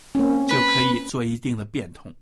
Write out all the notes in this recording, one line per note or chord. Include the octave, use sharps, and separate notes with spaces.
A#3 C4 C#4
B4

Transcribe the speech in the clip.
就可以做一定的变通。